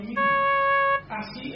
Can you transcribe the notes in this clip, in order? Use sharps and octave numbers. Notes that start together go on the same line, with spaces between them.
C#5